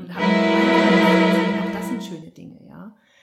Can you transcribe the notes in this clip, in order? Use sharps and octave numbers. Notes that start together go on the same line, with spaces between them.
F#3 G#3 E4 A#4 B4